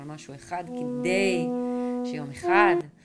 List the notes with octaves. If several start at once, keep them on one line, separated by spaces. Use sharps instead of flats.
B3
F4